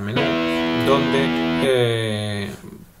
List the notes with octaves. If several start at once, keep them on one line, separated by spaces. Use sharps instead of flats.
B3 E4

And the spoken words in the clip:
menú, donde eh,